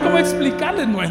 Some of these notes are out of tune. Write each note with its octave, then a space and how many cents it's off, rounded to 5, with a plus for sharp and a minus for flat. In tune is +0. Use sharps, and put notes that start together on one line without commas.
F3 +45 D4 +0